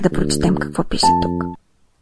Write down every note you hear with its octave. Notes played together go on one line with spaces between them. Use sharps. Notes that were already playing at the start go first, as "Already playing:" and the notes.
D2
F2 A5